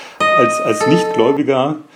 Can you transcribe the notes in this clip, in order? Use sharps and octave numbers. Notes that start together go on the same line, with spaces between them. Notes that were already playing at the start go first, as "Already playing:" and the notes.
D#5
A4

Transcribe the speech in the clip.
als, als Nichtgläubiger